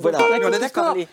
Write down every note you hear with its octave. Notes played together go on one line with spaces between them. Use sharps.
A#4